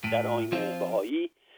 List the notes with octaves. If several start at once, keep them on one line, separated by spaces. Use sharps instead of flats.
A2
F3 C4 F4